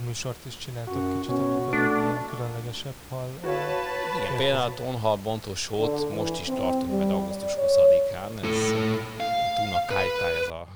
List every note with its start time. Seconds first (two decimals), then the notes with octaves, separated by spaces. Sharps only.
0.87 F#2 F#4
1.29 B2 C#4 F#4
1.73 A3 D4
3.44 F#4 B4 C#5 F5 A5
5.79 D3
6.12 E3
6.48 C4
6.89 G3
7.29 D5
7.58 C#5
8.44 A2 A4
9.20 F5
9.91 B4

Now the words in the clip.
műsort is csináltok kicsit, amikor egy ilyen különlegesebb hal Igen, érkezik. például a tonhal bontós most is tartunk majd augusztus 20-án, ez Tuna Kaitai, ez a